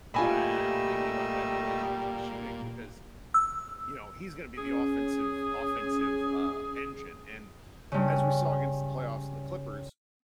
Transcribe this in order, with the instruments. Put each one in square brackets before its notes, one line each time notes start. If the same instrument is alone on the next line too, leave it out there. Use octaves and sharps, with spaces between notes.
[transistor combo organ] A#2 [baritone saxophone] G3 [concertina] A3 D#5 E6 [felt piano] F4 G#5 B5
[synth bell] E6
[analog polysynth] C#4 [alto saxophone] G#4
[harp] G2 C#3